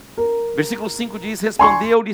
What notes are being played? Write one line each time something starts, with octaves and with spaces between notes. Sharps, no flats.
A#4
G#5 C6 C#6